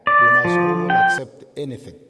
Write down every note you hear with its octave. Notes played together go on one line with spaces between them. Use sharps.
D5
F3
G5